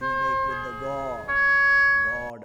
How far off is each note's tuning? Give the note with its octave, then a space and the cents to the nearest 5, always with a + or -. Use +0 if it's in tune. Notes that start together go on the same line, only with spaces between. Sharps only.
C5 +35
G#4 +25
C#5 +15